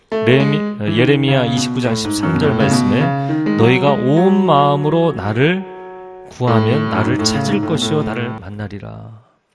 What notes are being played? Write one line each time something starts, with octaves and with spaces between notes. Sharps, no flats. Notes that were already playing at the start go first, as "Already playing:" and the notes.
A3
G#3
E3
D#3
C#3
C#3
B2
A2
G#2
F#2
B2
A2
C#3
B2
C#3
D#3
G#3
F#3
G#3
F#3
A2
F#2
G#2
A2
C#3
A2
G#2
A2
B2
A2